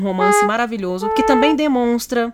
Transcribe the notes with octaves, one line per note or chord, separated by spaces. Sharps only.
G#4
A4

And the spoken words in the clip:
romance maravilhoso que também demonstra